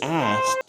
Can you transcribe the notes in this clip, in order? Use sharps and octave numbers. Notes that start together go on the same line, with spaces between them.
C5